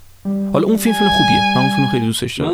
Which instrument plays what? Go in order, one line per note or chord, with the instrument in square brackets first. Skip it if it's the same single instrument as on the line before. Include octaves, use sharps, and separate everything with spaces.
[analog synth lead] G3
[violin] G#5